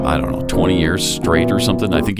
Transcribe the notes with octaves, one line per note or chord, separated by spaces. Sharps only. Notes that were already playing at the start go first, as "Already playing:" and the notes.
Already playing: C#2 C3 F3
D#3 F#3 A#3 C#4
A#2 F#3 B3 E4
A#2 G3